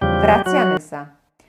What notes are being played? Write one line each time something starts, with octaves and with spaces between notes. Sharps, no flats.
E2 C#3 F3 G3 G4
F#3 F#4